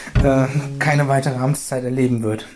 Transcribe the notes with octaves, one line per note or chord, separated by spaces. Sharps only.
C#3 C#4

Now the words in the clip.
äh, keine weitere Amtszeit erleben wird.